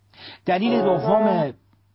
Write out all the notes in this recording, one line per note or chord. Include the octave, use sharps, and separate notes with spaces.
D2 C#3 E4 F#4
A3